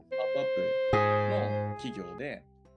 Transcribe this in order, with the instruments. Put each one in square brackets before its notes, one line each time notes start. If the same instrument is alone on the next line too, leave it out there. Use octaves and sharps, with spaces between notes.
[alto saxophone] C5
[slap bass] G#2 [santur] G#4